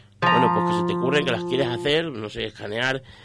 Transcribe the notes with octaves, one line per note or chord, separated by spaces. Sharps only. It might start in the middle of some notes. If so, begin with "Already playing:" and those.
F3 A#5